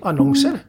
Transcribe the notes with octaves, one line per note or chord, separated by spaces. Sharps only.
C#4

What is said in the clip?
Annonser.